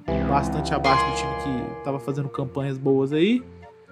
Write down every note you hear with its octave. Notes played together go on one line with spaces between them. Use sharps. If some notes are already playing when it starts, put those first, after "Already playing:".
C#2 E3 G#3 C4 G4
G#4 A#4 C6 D6